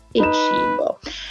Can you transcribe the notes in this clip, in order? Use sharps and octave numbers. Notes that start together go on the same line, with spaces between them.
D#4 B4 E7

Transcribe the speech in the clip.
e cibo.